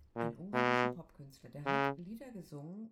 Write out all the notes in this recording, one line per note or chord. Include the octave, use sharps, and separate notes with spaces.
A#2
B2
C#3